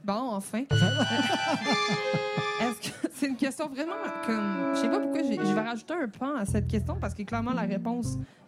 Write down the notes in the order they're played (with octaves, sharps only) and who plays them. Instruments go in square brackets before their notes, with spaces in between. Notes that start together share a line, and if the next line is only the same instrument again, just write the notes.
[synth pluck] A2 D3 [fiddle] F#6
[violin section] E5 G5 A5
[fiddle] G#4 [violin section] D6 A6 C7
[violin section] C5
D6 A6
[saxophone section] D4 E4
[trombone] C#4
[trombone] D#3 [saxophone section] F#4
[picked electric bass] E1 B1 E2
G#1
F3 A#3
G#1 C3 C4